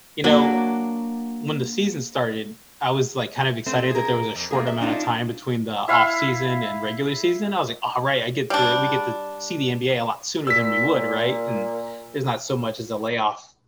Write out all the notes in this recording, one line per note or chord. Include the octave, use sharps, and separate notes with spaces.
F#3 A#3 D4
A3 C4
G#4 A#4
F2
A3 A#3 G#4
E5
C4 D4 D#4 F4
E4 E5 F5
G3 D4
A#2 E6 B6